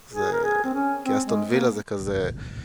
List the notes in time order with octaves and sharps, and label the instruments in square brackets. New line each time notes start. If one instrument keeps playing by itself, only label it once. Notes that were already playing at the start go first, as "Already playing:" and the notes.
[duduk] G#4
A#4
G#4
C4
C#4
C4
G#3
A#3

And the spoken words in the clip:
זה, כי אסטון וילה זה כזה,